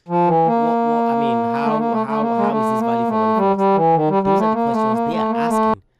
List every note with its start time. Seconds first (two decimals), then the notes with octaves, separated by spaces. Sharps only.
0.08 F3
0.27 E3
0.46 A#3
1.62 A3
1.77 A#3
1.91 A3
2.06 A3
2.20 A#3
2.37 G#3
2.49 A3
2.78 A#3
3.08 A3
3.36 G3
3.56 G3
3.75 E3
3.94 D#3
4.09 G3
4.23 G3
4.38 A3
4.53 A#3
4.72 A3
4.91 A#3
5.11 A3
5.29 A#3
5.48 A3